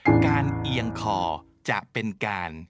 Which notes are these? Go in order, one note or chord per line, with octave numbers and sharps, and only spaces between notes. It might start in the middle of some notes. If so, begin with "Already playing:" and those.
A1 E2 D4 G#5 C7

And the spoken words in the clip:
การเอียงคอจะเป็นการ